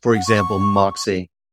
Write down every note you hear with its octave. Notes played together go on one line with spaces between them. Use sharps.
F#5
C#6
C#6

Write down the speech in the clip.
For example, Moxy,